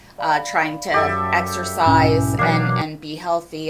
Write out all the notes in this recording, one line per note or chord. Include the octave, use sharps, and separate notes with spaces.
D5 F5 B5
F#2 G4 A4 E5
B1 G#2 C#4 E4 G#5
B2 E3 F#3 A#3 D4 C7